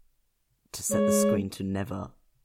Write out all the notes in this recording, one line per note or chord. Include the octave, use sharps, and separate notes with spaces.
G#3 C#5